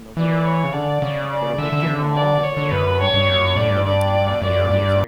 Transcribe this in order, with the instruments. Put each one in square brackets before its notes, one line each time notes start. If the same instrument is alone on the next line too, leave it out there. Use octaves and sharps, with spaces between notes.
[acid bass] E3 [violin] D5
[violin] C#5
[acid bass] C#3
[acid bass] D3 [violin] D5
[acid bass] C#3
[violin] D5
[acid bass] D3 [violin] E5
[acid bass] D3
E3
D3
[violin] D5
C#5
[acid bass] D3
[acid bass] F#2 [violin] B4
[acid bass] G2 [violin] C#5
[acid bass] G2
F#2
[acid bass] A2 [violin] D5
[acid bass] G2
[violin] D5
[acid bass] F#2 [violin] D5
[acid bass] G2